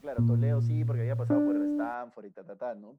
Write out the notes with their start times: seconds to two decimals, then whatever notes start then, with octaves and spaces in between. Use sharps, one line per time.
0.18 A#2
1.30 D4